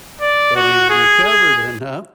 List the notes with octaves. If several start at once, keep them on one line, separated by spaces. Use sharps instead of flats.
D5
F#4
G#4
G#4